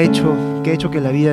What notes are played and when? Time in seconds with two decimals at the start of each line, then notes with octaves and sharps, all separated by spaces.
0.04 D3 A3 C#4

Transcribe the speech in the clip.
hecho, qué ha hecho que la vida